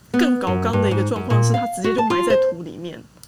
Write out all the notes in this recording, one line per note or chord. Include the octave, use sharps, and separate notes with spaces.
B3
F#2
G2
G#2
F#2
A#2
F5
F#4
A5
F4
C5